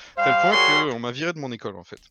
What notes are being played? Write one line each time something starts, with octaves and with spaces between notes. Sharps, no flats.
G3 C5 F5
G3 F#4 G#4 A#4 C#5 C6